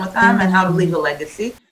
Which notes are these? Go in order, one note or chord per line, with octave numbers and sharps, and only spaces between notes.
G3
G3
F#3
E3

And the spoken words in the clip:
with them and how to leave a legacy.